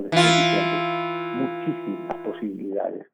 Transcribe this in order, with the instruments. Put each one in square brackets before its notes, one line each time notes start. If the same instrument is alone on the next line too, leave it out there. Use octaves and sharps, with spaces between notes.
[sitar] E3 F4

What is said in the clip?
desperdiciando muchísimas posibilidades